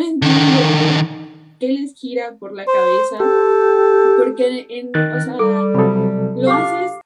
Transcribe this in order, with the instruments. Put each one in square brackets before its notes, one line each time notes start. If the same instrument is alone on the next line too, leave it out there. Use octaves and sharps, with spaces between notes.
[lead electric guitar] D3 D#3
[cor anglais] C5
[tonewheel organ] G4 [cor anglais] A4
[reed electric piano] D#3 F#6 A6 [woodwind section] A#4
[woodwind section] G3 [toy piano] A4 [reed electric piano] D6
[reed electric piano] C3 F#3 A4 [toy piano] B5 D#6
[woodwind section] D4 F4 F5 [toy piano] G4 D6